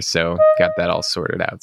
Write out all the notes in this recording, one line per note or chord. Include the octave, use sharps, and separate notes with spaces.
D#5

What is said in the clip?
So got that all sorted out.